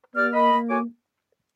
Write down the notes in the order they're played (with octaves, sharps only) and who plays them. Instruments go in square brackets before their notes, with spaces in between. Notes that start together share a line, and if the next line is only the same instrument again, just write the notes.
[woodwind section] G4 D5 F6
A#4 D#5 B5
F#4 A4 C#5 G#5 D6